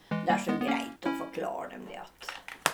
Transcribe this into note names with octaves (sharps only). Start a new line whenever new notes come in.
E3 G#3
G3 A#3
G#3 B3
B3
A#3 C#4
C#4 E4